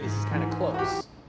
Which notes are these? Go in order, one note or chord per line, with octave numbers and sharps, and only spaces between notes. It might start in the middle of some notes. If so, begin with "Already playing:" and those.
Already playing: G#2 E3
E3
F#4
G4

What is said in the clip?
This is kind of close.